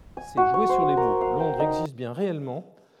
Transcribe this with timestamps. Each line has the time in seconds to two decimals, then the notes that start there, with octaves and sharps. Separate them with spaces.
0.17 G#5
0.37 F#4
0.54 C#5
0.69 C5
0.97 A#4
1.21 F5
1.40 G5
1.60 D#4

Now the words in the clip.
C'est jouer sur les mots. Londres existe bien réellement